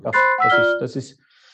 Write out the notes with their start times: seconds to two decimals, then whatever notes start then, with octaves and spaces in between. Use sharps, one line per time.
0.13 C5 B5 C6 F#6 A6 C7
0.38 F#5 E6 B6
0.49 F4 D5 F6 G7